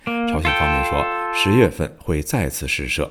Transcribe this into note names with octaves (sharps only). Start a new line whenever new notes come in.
A#3
F4 A4 G5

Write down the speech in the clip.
朝鲜方面说，十月份会再次试射。